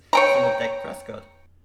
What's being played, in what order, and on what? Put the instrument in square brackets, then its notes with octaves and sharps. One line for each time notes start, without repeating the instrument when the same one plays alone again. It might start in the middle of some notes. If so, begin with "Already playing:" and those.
[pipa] C#5 G5 A#5